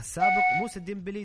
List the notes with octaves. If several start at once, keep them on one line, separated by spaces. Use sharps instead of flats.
F#5